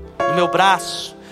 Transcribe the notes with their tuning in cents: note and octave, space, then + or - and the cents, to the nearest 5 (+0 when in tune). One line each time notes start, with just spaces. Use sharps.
F4 -20 C#5 +0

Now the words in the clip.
no meu braço,